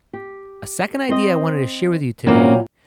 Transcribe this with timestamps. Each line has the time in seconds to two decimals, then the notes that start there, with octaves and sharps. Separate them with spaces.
0.13 G4
1.09 C4 C5 D#5
2.26 A#2 F#3 A#3 C4 C#4 E4